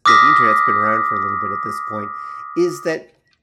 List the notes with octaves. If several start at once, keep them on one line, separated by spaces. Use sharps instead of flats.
D6 D#6 F6 A#6 B6